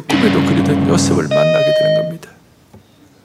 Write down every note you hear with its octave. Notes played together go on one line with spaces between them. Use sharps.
G2 C#3
D#5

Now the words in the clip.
꿈에도 그리던 요셉을 만나게 되는 겁니다.